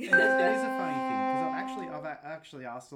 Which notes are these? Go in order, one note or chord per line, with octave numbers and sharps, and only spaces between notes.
C4 G6